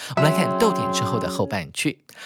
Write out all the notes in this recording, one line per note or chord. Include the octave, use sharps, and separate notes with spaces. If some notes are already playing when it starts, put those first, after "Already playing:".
F#3 C4 C#4 G#4 E5